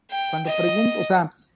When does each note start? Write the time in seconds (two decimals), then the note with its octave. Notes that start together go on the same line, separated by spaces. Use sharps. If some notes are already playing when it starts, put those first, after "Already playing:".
0.11 G5
0.47 D#5